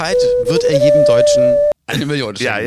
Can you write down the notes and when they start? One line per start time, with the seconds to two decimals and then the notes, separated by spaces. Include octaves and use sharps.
0.11 B4
0.46 B4
0.54 A#4
0.62 B4
0.72 C#5
0.80 D5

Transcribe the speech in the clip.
wird er jedem Deutschen eine Million Ja, schenken.